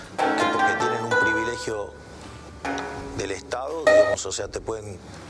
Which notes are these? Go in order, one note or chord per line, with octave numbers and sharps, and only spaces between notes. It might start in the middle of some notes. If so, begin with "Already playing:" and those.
D#3 F#3 A3 C#4 E4
F4
G4
A4
B4
C#3 F#3
D#5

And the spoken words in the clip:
que porque tienen un privilegio del Estado, digamos, o sea, te pueden